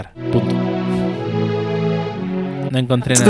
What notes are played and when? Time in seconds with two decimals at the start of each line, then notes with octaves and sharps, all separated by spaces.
0.14 B2 F#3 E4
1.09 A2 E3 G#4
2.04 C#3 F#3